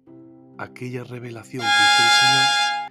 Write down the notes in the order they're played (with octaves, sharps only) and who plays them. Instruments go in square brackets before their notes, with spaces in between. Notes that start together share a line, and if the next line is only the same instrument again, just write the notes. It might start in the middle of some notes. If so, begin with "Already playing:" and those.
[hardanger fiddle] F5 G#5